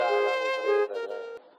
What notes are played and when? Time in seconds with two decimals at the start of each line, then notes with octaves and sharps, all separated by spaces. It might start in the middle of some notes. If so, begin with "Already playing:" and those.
Already playing: C5
0.09 G#4
0.66 G#4
0.94 A#4
1.09 A#4